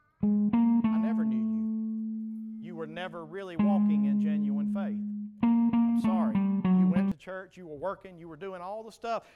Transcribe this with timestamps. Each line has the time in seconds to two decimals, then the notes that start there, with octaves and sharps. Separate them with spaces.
0.23 G#3
0.53 A#3
0.84 A3
3.59 G#3
5.43 A#3
5.73 A#3
6.04 A3
6.35 G3
6.64 F#3
6.96 G3